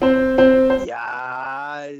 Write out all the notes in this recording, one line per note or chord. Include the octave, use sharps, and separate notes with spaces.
C4 C5
C4 C5
C5